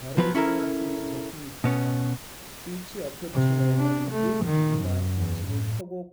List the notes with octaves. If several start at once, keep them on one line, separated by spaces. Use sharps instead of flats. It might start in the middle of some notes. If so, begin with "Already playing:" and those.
F3 F#3 B3 B4
C#4 E4 A4 A#4
B2 B3 C#4
C3
D4
A3
D#3
F#2
E2
A2